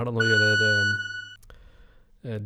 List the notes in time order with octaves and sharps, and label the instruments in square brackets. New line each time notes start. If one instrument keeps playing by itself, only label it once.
[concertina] F#6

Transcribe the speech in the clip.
her da når det gjelder eh,